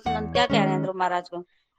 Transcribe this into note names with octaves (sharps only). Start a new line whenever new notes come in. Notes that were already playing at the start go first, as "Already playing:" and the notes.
E2 F#5
C#5
D#3 G#3 C#4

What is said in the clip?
सुनंद क्या कह रहे हैं ध्रुव महाराज को?